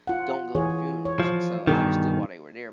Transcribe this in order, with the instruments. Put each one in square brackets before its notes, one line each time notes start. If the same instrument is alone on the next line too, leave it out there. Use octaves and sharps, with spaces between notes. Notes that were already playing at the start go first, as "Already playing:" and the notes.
[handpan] F4 F#5
E3 G#4 C#5
C#5
[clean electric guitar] F3
[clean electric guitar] G2 B2 D#3 [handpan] D#4 G#4 A#4